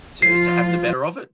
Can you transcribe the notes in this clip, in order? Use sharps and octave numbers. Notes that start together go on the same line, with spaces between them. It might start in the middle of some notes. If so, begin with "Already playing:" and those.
F3 F4 C7